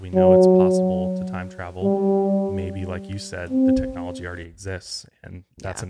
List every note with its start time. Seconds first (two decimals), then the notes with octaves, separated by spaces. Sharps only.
0.14 F#3
1.83 G3
3.50 C4